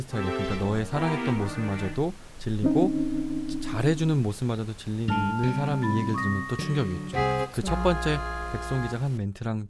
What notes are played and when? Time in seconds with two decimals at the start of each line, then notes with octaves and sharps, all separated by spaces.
0.10 C4 G4 A4 E5
0.54 F#2
0.90 A#3 B3 E4 G4 A#4
1.34 D#3 D4
2.62 D#3 C4 C#4 D#4
5.08 G2 D3 A5 F6 F7
5.43 C3 G3
5.83 E4 B5 A6
6.14 C#6 D#6 A#6
6.59 D3 F#3
7.13 C2 C3 C4 G#4 C5 F#5 B6
7.67 A#1 F4 G#4 G#5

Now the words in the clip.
스타일이야. 그러니까 너의 사랑했던 모습마저도 질리고 잘해주는 모습마저도 질리는 사람이 이 얘기를 들으면 또 충격이겠죠. 그 그렇죠. 첫 번째 백성 기자가 한 멘트랑